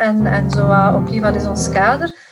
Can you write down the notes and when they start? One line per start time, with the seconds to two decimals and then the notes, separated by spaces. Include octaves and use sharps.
0.19 D2 C#3 F#3 A#3
0.53 E2 C#3 F#3
0.86 C3 F3 A3
1.21 D#2 D#3 G#3 B3
1.54 C3 E3 G3